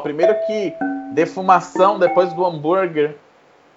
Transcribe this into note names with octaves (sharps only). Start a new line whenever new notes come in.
E5
C#4
E4
G5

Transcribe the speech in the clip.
Primeiro que defumação depois do hambúrguer